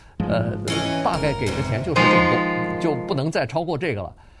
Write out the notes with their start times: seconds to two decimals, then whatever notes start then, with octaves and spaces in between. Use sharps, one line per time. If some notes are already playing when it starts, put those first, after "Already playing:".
0.20 G#2 F3 G#3
0.68 E3 C#4 D#5
1.13 E1 A#4
1.46 E2 G#2 C3
1.96 D#3 F3 G#3 F4